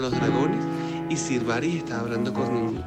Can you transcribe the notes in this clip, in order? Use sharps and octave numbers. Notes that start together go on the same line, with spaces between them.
E3
C#3
E3
G#2
G#2
A#2